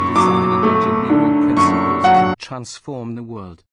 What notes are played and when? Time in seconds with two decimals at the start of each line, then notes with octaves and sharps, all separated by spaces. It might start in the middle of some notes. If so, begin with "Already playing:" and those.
Already playing: F#2 C#6
0.16 F#3 D6
0.63 A3
1.10 D3
1.57 F#2 C#6
2.04 F#3 F#5